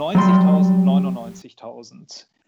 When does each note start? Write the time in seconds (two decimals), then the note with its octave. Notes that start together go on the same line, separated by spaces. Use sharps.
0.15 F#3 G3 C6